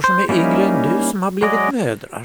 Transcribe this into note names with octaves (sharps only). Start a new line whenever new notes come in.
C5
G3 A#3 C#4 D#4 E4
F#3 G#3 D5 D#5